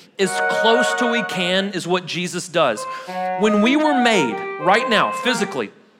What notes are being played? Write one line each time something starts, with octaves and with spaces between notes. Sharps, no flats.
A#4 C#5 D#5 F#5
C5
F#3
D#5
E4
F#5
A#4
G4
C5
C5
A#3
G4